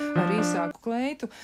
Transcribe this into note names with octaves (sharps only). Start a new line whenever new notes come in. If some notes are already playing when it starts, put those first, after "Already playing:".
Already playing: D4
F3
D4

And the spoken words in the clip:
ar īsāku kleitu,